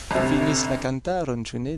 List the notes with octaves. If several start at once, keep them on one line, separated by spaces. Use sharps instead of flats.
G1 C3